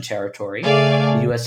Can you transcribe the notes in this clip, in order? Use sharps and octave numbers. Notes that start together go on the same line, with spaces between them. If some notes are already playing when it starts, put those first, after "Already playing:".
C#3 A3 G#4 D5 F5 G#5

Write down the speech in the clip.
territory. The U.S.